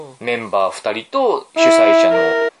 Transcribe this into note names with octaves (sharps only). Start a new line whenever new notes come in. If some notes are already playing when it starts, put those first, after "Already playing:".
E4
A#4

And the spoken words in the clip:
メンバー2人と主催者の